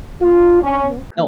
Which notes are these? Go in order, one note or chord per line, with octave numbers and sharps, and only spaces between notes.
F4
C#4